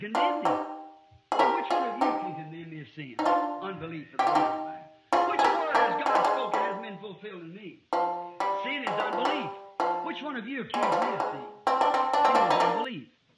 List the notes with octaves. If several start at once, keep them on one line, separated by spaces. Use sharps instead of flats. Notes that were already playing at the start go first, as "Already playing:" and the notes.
D4 F4
D#4 G4
G#4
G4 A#4
F4 G#4
D#4 G4
D#4
D4 F4
G4
F4
D#4 G4
F4 G#4
G#4
G4 A#4
A#3 D4
G#3
G3
G#3
G3
F3
G3
G#3
G3
F3
G3
F3
G#3
G3
F3
G3
G#3
C4
D4
C4
D4
C4
A#3 D4
D#4
A#3 D4